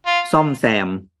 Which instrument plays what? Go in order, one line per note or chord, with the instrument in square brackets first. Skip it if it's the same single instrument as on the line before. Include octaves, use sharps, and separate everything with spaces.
[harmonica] F4